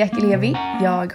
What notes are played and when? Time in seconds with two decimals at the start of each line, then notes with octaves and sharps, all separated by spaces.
0.13 A#3
0.33 C3
0.54 C#4 F#5 A#5
0.74 A#3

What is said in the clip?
Jackie Levi. Jag